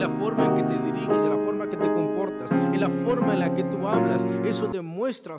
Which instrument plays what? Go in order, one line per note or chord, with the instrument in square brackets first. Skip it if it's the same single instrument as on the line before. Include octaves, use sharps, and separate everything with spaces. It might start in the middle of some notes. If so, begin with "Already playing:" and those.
Already playing: [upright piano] C3 D#3 A#3 D#4 F#4
C3 D#3 A#3 D#4 F#4
G#3 D#4 G#4
G#3 D#4 G#4
C#3 F3 C4
C#3 F3 C4
A#2 F#3 C#4 F4